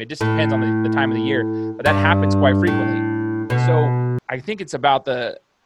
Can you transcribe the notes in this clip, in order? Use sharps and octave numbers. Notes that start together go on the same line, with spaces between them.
A2
G2
A2
B2